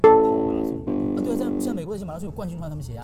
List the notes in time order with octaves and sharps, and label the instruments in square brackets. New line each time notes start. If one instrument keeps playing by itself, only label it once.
[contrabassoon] A1 [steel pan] A4
[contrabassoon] G1